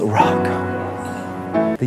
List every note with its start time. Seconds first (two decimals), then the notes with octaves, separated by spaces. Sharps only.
0.19 G1 F#2 E3 B3 F#4
1.53 E3 A3 E4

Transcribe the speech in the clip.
rock. The